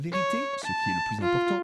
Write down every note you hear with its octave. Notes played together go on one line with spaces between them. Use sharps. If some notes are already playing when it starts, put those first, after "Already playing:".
C#5
A5
F4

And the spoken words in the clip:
vérité, ce qui est le plus important,